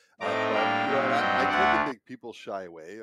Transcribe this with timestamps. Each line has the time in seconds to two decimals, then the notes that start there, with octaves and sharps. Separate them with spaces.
0.21 A2 A3 C4 D#4 A#5 D6
0.52 A2 G3 A#3 D4 G5 A#5
0.85 A#2 F#3 C4 D#4
1.17 G2 F#3 C4 D#5 G5
1.49 D2 D3 A3 D5 F#5